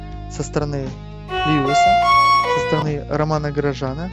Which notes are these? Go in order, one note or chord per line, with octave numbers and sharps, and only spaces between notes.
F#4
F5
C#6
B4